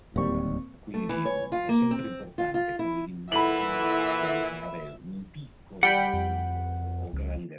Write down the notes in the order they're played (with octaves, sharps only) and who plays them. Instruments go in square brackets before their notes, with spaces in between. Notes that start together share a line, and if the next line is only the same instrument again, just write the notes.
[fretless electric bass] D1 D#2 G3 [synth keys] A#3 C4 C#6
[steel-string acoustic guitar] A3
E3
C#5
F4
A#3
C4
F4
F4
E4
[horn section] A#2 E3 [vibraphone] E4 A4 F#5 [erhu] E5 [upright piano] B5 F#7
[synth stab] G3 G5 B5 [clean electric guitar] F#5
[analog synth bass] F2
C#2